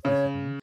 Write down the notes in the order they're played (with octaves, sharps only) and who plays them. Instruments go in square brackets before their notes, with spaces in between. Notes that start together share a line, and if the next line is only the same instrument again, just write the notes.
[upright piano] C#3 [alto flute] C#5